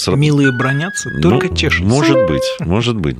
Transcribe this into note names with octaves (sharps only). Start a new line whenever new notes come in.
F#6
G#6
F#4
E2
E4
C5